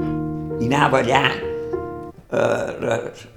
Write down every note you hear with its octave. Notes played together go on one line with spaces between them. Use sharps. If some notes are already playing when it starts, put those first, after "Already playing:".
Already playing: D#2 D#3 A#3 F4
A#4
A#4
A#4
F4